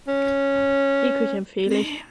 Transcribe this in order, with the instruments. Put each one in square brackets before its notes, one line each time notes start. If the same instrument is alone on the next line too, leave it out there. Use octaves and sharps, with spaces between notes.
[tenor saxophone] C#4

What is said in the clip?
E-Küche empfehle ich.